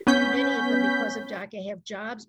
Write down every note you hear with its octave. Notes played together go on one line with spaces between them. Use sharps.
B3 C#4 G6 B6